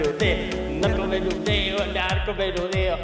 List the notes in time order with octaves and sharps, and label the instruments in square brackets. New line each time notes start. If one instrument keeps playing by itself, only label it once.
[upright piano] F#3 A3 [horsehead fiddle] C#4
[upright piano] F#3 A3
[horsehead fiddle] D#4
[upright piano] F#3 A3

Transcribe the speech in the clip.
narco menudeo, narco menudeo.